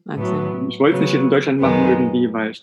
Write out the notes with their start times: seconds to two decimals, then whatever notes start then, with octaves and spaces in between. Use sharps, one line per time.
0.16 A2 F#3 B3
0.88 C#3 F#3 B3
1.60 F#2 D#3 G#3 B3